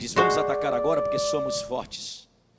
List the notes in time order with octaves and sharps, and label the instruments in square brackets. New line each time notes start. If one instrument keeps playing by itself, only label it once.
[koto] G#3 F#4 C5 [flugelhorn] D5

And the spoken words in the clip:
diz: Vamos atacar agora porque somos fortes.